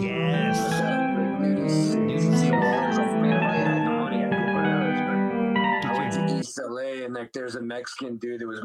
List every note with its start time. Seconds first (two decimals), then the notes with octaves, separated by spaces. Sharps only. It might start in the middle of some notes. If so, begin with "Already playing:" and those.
Already playing: G3
0.09 E3
0.34 A3 G5
0.59 E3
0.72 G#5
0.84 C4 G5
1.08 G3
1.33 G3
1.58 D#3
1.84 A3
2.08 E3
2.33 B3
2.53 A#5
2.58 G3 A5
2.73 G#5
2.83 A3 G5
3.07 E3
3.32 F#3 G#5
3.42 A5
3.49 G#5
3.57 D#3
3.66 A5
3.81 A#3
4.06 G3
4.32 G3 G#5
4.48 G#5
4.56 D#3
4.65 F#5
4.81 B3 G5
5.06 G3
5.31 A#3
5.56 G3 B5
5.64 A#5
5.73 A5
5.80 G3 G#5
6.05 E3